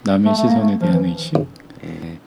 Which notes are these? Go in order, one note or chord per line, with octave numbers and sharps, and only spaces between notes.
A3
A3
A#3
A3
F3
E3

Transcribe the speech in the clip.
남의 시선에 대한 의식. 예.